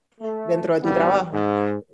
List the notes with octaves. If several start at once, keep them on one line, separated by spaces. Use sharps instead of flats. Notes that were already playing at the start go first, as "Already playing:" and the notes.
A3
G#1 G3 B3
G#2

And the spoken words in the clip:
dentro de tu trabajo?